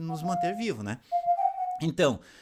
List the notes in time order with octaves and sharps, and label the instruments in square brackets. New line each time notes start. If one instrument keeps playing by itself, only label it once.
[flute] F#5
F5
F5
F5
G5
F#5
F#5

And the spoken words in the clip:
nos manter vivo, né? Então,